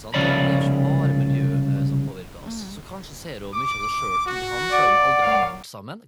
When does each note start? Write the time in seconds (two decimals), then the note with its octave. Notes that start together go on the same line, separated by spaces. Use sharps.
0.14 C2 C#3 F3 C#5 D5 B5
3.53 D6
4.25 F#4
4.72 D5 F#5
5.21 A#4 C#5 F5